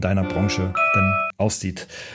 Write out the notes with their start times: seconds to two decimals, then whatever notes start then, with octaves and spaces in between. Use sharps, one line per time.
0.22 F3 F#3 D4
0.75 D5 E5 E6 D#7